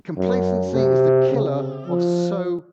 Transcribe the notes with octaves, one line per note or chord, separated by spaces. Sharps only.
F#2
C3
C#3
F3